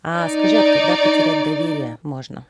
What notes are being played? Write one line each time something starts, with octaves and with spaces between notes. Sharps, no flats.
D#4 D5